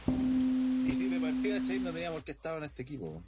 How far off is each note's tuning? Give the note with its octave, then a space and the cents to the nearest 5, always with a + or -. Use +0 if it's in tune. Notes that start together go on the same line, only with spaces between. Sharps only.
C4 -30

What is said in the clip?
Y sí, de partida Chain no tenía por qué estaba en este equipo.